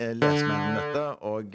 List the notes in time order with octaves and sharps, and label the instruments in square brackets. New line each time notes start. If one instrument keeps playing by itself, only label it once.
[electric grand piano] D3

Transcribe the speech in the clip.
lese meg gjennom dette og